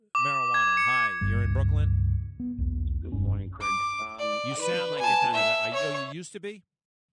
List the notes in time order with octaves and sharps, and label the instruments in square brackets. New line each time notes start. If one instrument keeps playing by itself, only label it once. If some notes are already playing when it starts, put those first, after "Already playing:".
[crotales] D6
G#6
C#7
[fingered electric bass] G#1 G2 G3
C#2 G2
B3
B1 E2
F1 G2 C#4
[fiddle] D6
D5
B4
G#5 A5
E5
C#5